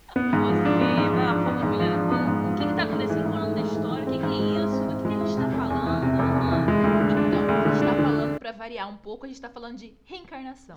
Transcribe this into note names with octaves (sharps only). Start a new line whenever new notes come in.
B3
G#2
F3
D4
B3
G#2
F3
D4
B3
G#2
F3
D4
B3
G#2
F3
D4
A3
G#2
E3
G#2
A3
G#2
E3
G#2
C4
G#2
G#3
E4
C4
G#2
G#3
E4
C3
F1
E2
E3
C3
F1
E2
E3
G#3
D2
D3
D4
G#3
D2
D3
D4
D3